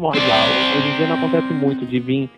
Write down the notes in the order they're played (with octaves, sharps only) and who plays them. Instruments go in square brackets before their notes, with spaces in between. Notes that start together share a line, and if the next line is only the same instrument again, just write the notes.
[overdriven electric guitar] C4 D5